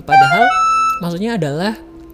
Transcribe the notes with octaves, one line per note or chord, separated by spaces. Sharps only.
G5
F6
F5
F#5
E6